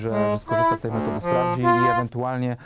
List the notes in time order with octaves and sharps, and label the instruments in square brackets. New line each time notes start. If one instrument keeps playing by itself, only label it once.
[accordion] G#3
E4
D2
F3
F4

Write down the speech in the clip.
że, że skorzysta z tej metody, sprawdzi i ewentualnie